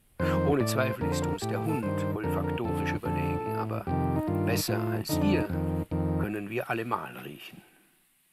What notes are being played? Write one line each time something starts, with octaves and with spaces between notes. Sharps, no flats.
F2 D#3 C5
A2 D5
C5
F2 D3 A#4
C5
A#4
A2 G4
G4
A4
G2 D#3 C5
F2 D3 A#4
A#4
F2 D3 A4
F2 D3 A4
A2
F2 C3 D#3 G4
D#4
G2 D#3 F4
A2 F4
F2 D3 D#4
D4
D#4
F2 D#3
F2 D#3